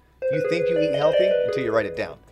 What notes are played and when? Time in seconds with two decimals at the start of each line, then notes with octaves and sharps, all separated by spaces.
0.22 C5
0.33 B4
0.44 G#4
0.57 B4
0.76 D5
0.94 D#5
1.05 C5
1.13 D5
1.31 B4
1.48 G#4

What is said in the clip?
You think you eat healthy until you write it down.